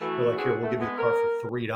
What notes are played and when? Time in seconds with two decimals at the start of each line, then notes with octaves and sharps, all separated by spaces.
0.01 E3 A3 F#4
0.37 B3 C4 D4 E4 F#4 G#4
0.62 A3
0.79 G#3 B3
0.98 A#4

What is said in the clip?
They're like, here, we'll give you a car for $3.